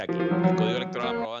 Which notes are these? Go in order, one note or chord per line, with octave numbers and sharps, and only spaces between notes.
F3
F3
F#3
F#3
A#3